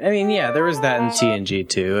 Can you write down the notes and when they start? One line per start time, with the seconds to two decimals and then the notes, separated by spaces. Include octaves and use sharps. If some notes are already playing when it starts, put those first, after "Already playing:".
0.21 G4
0.38 D5
0.59 B4
0.76 A4
0.97 A#3
1.18 E5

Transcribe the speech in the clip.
I mean, yeah, there was that in TNG too.